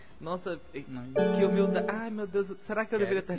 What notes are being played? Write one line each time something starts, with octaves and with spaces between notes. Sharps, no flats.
F#3 A3 F#4 G#4 A4 D5